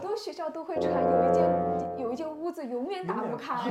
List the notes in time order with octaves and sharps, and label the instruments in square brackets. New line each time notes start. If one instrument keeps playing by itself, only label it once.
[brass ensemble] B1 F2